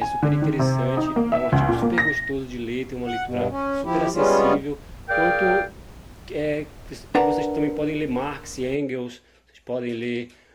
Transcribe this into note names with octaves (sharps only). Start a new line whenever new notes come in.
G#5
D3
D#3
C3
D#4
A#3
E5
C#2
A#2
A#3
A#6
F#5
G2 B2
C#4
F3 E4 G4
G3 G#3 B3 C#4 F4
G#4 A#4 D5 F5 G5
D4 A#4 B4 F#5 A#5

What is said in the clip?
é super interessante, é um artigo super gostoso de ler, tem uma leitura super acessível, quanto é, que vocês também podem ler Marx e Engels, vocês podem ler